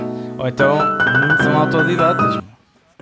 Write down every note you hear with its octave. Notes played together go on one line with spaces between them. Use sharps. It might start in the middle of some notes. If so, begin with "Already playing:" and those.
Already playing: B2 A3 D#4 F#4
G3 D#4 A4 F#6
E6
F#6
G6
F#6
G6
F#6
C3 D#3 G3 C4 F#4 G6
F#6
E6
A2 G3 D#4 D#6